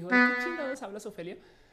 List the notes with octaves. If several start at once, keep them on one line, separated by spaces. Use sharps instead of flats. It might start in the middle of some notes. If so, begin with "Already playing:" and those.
B3